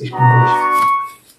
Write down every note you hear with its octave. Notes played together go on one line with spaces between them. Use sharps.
B3 D4 F#4 A#5
C#6